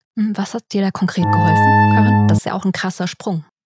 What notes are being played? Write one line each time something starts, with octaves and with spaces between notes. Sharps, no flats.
G#2 A5